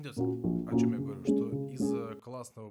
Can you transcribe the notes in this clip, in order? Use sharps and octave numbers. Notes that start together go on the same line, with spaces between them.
A#2 A#3 C#4 F#4
A#1
A#2 A#3 C#4 F#4
C#3
G#3 C#4 G#4
C#3
G#3 C#4 G#4